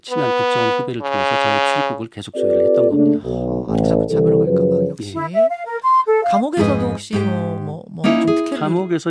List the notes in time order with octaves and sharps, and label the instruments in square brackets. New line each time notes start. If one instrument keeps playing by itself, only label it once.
[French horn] B3
C#3
[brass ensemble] C4 F4 G4 A4 B4 D5
C#3 A3 A#3 D4
B1
A1
C2 E3 A4
F#2 C#3 F3 F#3 B4
[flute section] E4
E5
F5
A#4
C6
A4
F5
[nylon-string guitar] F2 G#2 G#4 A4 B4 D#5
G#2 G4 G5
A#3 C#4 D#4 E4 C#5
G#4